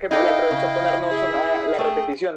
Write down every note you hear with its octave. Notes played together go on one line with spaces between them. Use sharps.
D#4 E4 A4 D5 D#5 F5 G5
C#3
G#4 E5
A3 G5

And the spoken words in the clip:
que la producción ponernos una, la repetición,